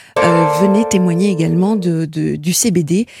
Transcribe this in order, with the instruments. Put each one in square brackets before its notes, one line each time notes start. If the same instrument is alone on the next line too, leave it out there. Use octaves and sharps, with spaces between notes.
[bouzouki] A#3 A4 C5 D5